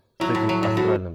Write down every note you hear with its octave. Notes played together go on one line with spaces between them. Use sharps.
F#3 E4
A2
F#3
A2
A2 F#4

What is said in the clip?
с этим астральным